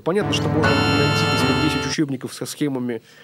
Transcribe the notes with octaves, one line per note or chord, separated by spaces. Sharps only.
E2 G#2 D3
A#1 A4 C#5 F6 F#6
C3